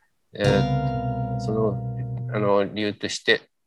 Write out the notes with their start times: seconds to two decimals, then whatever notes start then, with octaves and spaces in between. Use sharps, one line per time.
0.44 C2 C#3 B3 A#4 F5
0.95 B2